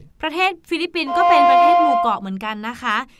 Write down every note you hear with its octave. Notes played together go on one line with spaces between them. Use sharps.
F5 C6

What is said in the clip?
ประเทศฟิลิปปินส์ก็เป็นประเทศหมู่เกาะเหมือนกันนะคะ